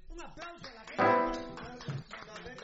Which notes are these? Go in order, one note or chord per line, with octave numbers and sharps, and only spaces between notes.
G3 B3 C4 E4